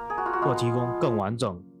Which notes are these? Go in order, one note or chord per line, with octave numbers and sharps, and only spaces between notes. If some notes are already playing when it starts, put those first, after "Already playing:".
Already playing: A#3 A#4
G#4
F#4
F4
F#4
F3 G#3 B3 F4